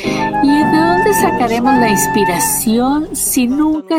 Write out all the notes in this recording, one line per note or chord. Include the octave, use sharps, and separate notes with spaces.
C3 D#3 G#3 C4
A5
G#5
A5
C#2 C#3 F#3
C2 B2 F#3 A#3
G#5
D#2 C#3 F#3 A5